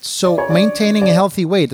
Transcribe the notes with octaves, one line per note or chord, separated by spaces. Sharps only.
D5
C#5
D5
D5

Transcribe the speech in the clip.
So maintaining a healthy weight.